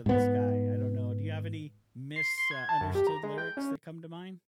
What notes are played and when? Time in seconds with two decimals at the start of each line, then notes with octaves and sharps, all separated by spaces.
0.06 G#2 B3
2.16 C6
2.38 C6
2.51 G#6
2.69 A5
2.81 F#2
2.95 G4
3.07 A#5
3.23 G#3
3.38 G5
3.57 C#3